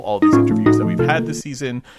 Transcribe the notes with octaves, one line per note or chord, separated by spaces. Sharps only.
D#4
A2 C#4 F4
F3 A3
A2 D#4 F#4
F3 A3
C3 F4 A4
D#3 A#3